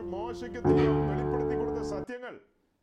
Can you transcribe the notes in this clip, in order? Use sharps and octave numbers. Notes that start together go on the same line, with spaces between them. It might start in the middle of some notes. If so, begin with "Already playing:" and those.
Already playing: F2
D2 D3